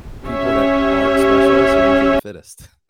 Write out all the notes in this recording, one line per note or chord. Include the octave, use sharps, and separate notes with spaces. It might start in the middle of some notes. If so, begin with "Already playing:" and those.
C#4 G4 C#5 E5